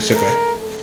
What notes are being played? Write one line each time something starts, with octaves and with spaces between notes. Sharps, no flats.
A#4